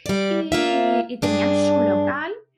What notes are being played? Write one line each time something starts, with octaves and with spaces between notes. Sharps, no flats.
G3 D5
A#3 F4 E5
G2 D4 G#4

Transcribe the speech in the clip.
y, y tenían su local